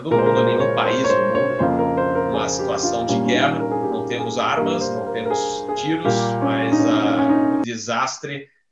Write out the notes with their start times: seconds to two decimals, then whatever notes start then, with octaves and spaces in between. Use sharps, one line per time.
0.11 A#2 G#3 A#4
0.18 C5
0.26 A#4
0.36 C5
0.60 C#5
0.85 C5
1.04 C#5
1.10 C5
1.35 C#5
1.59 F2 C#3 F3 A#3 C5
1.79 A#4
1.97 C5
2.15 A#4
2.33 G#4
2.59 G4
2.83 F4
3.08 A#2 G3 A#3 C#4
3.25 C#4
3.33 D#4
3.60 A#4
3.71 G#4
3.83 G4
4.19 G#4
4.57 G2 G3 A#3 A#4
4.81 C5
5.07 A#4
5.26 A#4
5.30 G#4
5.69 G#4
6.05 A#2 G3 A#3 G4
6.42 C#4
6.72 D#4
6.80 C#4
6.92 D#4
7.04 C#4
7.18 C#4
7.29 D#4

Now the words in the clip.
do mundo, nenhum país do mundo, uma situação de guerra. Não temos armas, não temos tiros, mas a, o desastre